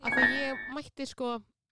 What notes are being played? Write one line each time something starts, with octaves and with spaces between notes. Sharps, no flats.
C#7
G#6
A#6
A6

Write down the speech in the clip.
að því ég mætti sko